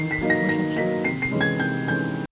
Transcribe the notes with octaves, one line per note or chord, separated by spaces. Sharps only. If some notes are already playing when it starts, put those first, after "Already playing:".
Already playing: D#3 C7
B6
F#3 A#3 D#4
A#6
D#3 A#6
F#3 A#3 D#4 B6
C3 C7
C7
E3 G#3 C#4
G#6
C3 G6
E3 G#3 C#4 G6